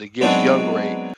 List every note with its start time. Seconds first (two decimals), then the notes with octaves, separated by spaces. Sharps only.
0.21 F#3 G#3 B3 C4 D4 D#4